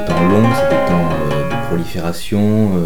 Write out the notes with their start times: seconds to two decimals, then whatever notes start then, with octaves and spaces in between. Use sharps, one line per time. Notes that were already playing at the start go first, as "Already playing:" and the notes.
Already playing: G#3
0.10 F3
0.17 C4
0.30 C#3
0.44 C4
0.51 C#3
0.58 C#4
0.70 G#3 C4
0.90 F3
1.10 C#3
1.31 C#3
1.51 A#2